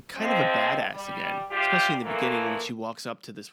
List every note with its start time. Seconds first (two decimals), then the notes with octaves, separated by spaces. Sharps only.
0.16 D3 F3 G#3 C4
0.93 G3
1.51 C3 G3 F4 G4
2.02 D3 E3 F3 A3 A#3